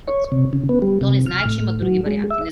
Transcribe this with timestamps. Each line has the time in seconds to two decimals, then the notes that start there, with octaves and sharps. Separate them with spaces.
0.08 C#5
0.32 C3
0.53 C#3
0.69 B3
0.82 G3
1.01 C3
1.26 F6
1.45 A2
1.82 F#3
2.06 G#3
2.31 E5